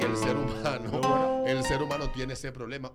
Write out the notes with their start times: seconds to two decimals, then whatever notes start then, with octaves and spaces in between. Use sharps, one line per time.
0.01 A2
0.22 A3
1.03 C4
1.64 A#5
1.91 D#5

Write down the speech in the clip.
Y el ser humano, bueno- el ser humano tiene ese problema.